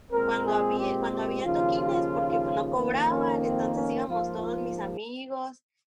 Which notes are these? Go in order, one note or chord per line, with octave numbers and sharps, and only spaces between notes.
A#2 G#3 C4 A#4
G#4
G4
G4
D#2 C#3 F3 F4
F2 D#3 A#3 C#4
C#4
C4
C#4
G#2 F3 A#3 F4
F4